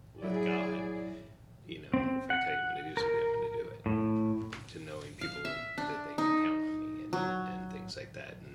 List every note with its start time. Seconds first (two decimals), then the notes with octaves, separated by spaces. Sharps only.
0.22 F#3 E4 G#4 D5
1.94 C4
2.30 F#5
2.97 A#4
3.86 A2
5.21 F5
5.45 E5
5.78 D4
6.18 D#4
7.13 F#3